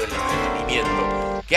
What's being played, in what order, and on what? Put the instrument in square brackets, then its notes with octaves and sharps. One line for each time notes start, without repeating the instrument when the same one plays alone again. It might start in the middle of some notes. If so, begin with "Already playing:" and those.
[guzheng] C4 D4 F#4 B4 C#5 F5
D3 A#3 B5 C6
D4 F4 F#5
G3 A#3 D4 C5 D5 F5